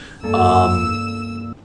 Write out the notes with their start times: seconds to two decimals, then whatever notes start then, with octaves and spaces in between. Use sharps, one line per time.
0.23 G2 A#3 F4 A4 E6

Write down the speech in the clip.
Um,